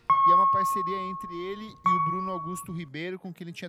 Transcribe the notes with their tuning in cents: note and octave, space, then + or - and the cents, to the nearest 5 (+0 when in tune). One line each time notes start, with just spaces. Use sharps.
C#6 -30
C#6 +15